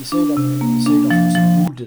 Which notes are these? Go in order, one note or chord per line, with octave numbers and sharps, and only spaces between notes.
D4
C3
A#3
D4
F3
F3